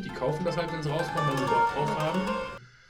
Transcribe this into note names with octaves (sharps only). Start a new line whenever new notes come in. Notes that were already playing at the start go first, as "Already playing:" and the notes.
Already playing: G5
F4 A4
D4
F4 A4
D4
F4 A4
G5
D4 G#5
D5
F4 A4
C#5
A#3 A#4
D4 F#4 A4
A#3 C#5
C5
D4 F#4 A4
C#5
A#3 C5